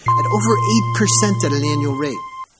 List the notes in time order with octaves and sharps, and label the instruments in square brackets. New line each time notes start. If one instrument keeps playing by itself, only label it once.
[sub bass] A#2 [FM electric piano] C6 C7